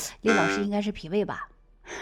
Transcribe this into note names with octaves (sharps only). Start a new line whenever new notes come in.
G2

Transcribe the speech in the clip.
李老师应该是脾胃吧？